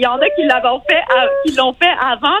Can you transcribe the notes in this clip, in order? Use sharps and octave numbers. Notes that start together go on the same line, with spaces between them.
C#5
D5
D#5
E5
D5
C5
C#5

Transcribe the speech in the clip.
y en a qui l'ont fait, qui l'ont fait avant,